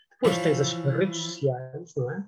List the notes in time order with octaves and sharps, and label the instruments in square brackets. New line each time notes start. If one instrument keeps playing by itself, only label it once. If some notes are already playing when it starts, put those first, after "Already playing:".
[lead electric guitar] E3 [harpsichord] F3 C#5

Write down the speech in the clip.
Depois tens as redes sociais, não é?